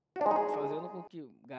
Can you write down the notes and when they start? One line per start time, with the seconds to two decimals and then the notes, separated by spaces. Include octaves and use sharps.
0.16 F#4
0.21 D4
0.26 G#3
0.31 D#4
0.36 G#4